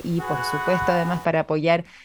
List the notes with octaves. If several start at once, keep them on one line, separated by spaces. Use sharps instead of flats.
F#4 G#4 B4 F#5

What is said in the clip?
y por supuesto además para apoyar